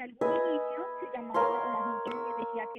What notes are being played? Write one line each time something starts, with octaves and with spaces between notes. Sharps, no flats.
B4 D#5 E5 G#5
A#4 C#5 F5 C6
E6